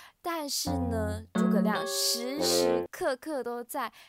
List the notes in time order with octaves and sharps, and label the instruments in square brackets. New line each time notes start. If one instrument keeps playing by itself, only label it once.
[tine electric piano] F2
F#3 A3 C#5
G4 C#5
[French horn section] F2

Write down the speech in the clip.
但是呢，诸葛亮时时刻刻都在